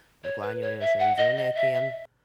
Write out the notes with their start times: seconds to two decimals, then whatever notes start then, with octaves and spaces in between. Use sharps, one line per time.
0.24 C#5
0.42 B4
0.61 C#5
0.80 E5
0.99 F#5
1.17 D#5
1.37 D#5
1.55 E5
1.74 E5